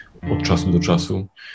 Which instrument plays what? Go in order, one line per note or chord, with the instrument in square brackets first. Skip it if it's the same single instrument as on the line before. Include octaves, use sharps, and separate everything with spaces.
[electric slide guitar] F2 D3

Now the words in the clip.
od czasu do czasu.